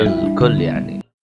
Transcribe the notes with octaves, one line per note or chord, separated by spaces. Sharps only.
G3 E4
D4
D3
B3
G3